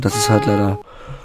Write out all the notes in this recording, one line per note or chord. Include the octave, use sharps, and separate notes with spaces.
G#4